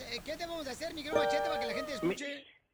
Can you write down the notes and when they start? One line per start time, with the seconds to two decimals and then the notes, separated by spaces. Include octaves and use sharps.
1.13 A#4 D5 G5
1.73 D#5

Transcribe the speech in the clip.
eh, ¿qué debemos de hacer, mi querido Machete, para que la gente escuche?